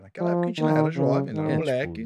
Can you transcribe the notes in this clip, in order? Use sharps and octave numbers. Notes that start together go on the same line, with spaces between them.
F3
D#3
C#3
D#3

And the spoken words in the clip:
Naquela época a gente não era jovem, não era É, moleque.